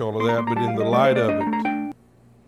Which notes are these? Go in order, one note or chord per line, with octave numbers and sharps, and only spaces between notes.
A#3 C6
A#5
A#3 C6
A#5
G3 A5
F5
G3
D#5
A3 D5
C5
A3
D5
D4 D#5
A#5
A3
A#5
D4 G5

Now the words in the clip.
all of that, but in the light of it,